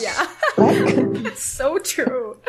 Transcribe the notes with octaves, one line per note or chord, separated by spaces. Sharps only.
C#7
A2 C3 E3 G3 G#3 G4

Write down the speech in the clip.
Yeah, like it's so true.